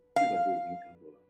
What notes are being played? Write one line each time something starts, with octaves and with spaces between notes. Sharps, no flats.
F5